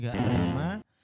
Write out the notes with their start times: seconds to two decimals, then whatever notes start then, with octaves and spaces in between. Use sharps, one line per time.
0.14 G2
0.19 B2
0.24 G#2
0.29 B2
0.35 F2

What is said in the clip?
nggak terima